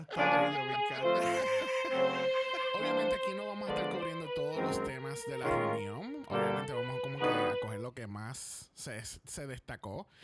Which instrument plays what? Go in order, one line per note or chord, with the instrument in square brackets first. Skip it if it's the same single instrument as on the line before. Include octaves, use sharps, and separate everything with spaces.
[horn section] C#3 F3 A#3 D4 [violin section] G#4
[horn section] F3 A3 C4 F4 [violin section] C5
[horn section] C#3 F#3 A3 C4
E3 G3 A#3 D4
[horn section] D3 F3 G#3 B3 D4 [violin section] D5
[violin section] C5
B4
[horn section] F#2 D#3 G#3 C4 [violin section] A#4
[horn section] G#2 D#3 G#3 C#4 F4
[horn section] G2 D3 G3 A#3 [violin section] A4
[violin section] B4
[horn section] D3 G3 B3 D#4 F#4 [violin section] B4